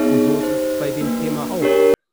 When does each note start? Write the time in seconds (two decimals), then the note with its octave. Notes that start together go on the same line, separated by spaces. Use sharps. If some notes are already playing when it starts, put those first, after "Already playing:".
Already playing: B3 D#4 G#4 C#5 E5
0.41 D#4 G4 C5
1.01 A#3 D4 F#4 B4
1.61 D4 G4 A#4 C#5